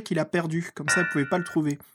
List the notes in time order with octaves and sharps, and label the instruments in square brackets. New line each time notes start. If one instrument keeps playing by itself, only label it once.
[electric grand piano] F6 F#6 A6 A#6 D7 E7